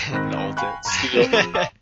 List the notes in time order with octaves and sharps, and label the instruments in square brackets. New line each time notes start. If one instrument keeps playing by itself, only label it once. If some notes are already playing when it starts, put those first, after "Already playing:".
[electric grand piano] G#2 D#3 C4 B5 F#6 A#6
F5 G5 G#5 B5 C#6 F#6
A#5 B5 C#6 F6 G#6
C4
F3 G#4 B5 E6 D#7
D5 D#5 F5 A5 D6 E6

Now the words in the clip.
and ult it. Steal.